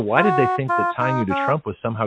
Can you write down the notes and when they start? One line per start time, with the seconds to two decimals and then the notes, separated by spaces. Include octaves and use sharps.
0.17 F4
0.24 F#4
0.69 F4
1.00 D#4
1.30 C#4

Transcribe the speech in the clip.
why did they think that tying you to Trump was somehow